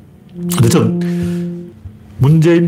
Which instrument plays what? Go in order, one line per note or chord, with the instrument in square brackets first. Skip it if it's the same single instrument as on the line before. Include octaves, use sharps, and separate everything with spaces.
[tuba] F3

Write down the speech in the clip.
근데 전 문재인